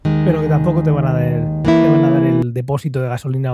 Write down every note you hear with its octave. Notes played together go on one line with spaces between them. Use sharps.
D#2 D#3 G#3
E3 A#3 E4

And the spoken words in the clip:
pero que tampoco te van a dar, te van a dar el depósito de gasolina